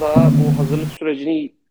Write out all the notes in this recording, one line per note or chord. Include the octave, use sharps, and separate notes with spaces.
D3 D#3 A#3 C4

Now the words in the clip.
daha bu hazırlık sürecini